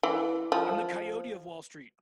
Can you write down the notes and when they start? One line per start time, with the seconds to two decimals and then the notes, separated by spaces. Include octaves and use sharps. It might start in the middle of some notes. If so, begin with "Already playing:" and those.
0.03 E3
0.52 F3